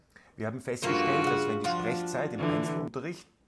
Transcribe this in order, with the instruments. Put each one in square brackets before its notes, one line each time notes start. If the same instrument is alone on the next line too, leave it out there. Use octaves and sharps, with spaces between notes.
[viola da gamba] G2 F4 F#4 [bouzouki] F3 A3 A#3
[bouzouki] C#3 F#5
[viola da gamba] F3 [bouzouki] D4 F4 F#4
[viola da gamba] D3 E3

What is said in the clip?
Wir haben festgestellt, dass wenn die Sprechzeit im Einzelunterricht